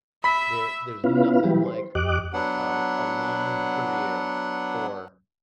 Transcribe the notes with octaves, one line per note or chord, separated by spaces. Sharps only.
E5 B5 B6
B3 C#4 E4 F4 B4 F5
E3 F#3 G3 E4 G4 B4
C5
F2 G4 D#5 D6 F#6
F#3 B3 D4 F#5